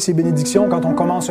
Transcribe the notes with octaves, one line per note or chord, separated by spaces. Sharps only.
B3
B3
D4